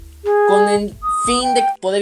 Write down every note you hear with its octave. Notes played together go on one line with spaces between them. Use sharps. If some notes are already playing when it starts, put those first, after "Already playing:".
G#4
D#6
G5